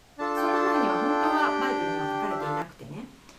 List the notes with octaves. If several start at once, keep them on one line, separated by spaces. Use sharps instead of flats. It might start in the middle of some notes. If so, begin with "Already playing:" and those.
D4 F4 A4 A5
G5
A5
G5
D4 G4
E5
D4 F4 A4 F5